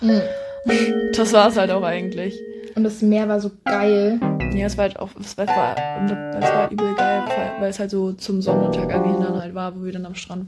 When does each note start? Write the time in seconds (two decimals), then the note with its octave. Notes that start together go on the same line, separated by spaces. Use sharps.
0.09 C#5
0.68 A3 A#3 G#4 A#4 A#6 G7
3.66 C4 F5 G5 E6 F6 B6
4.22 D#3 G3 C4
4.40 B1 B6 D#7 E7
5.48 F#3 B4 A5
5.77 D3
6.41 D3 D#3 F#4 G4
6.78 G#4
6.98 B3 F4 B4
7.26 A3 C4
8.47 B2 E3 A#3 D4 G4
8.94 F3 G3 D4 F#4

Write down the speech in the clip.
Mm. Das war es halt auch eigentlich. Und das Meer war so geil. Ja, es war halt auch, es war, es war, halt übel geil, weil es halt so zum Sonnenuntergang hin dann halt war, wo wir dann am Strand